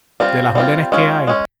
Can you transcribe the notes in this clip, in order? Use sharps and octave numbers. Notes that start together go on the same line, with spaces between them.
G3 C4 F4
G3 C4 F4
G#3 C#4 F4
G#3 C#4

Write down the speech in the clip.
de las órdenes que hay,